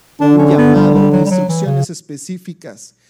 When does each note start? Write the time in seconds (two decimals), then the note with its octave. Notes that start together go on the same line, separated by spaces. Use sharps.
0.21 D3 D4
0.38 C#4
0.57 B3
0.75 G3
0.94 G3
1.12 F#3
1.26 G3
1.31 F#3
1.49 E3
1.66 C#3